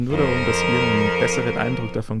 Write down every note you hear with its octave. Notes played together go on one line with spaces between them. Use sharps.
F2 A#4